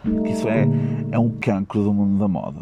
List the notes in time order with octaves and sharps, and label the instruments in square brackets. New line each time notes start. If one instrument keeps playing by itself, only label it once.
[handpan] G3 A3 D#4
[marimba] A#2 D3 A#3